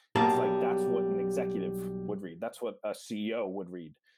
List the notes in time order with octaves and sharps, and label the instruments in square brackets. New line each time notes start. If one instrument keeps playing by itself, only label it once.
[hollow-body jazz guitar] B1 G3 A#3 G#4 D5 A5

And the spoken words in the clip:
It's like that's what an executive would read. That's what a CEO would read,